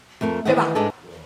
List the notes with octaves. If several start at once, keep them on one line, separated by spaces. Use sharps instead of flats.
F2 A3 A#4 C5
D#3 E3 B3 E5 F#5
G#2 G#3 B3 D4 D#4 A4